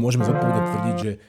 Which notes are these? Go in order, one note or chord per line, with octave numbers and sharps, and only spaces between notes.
F3
D3
F3